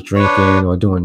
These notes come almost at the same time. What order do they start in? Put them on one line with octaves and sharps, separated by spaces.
C#5 B4 D4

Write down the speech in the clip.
drinking or doing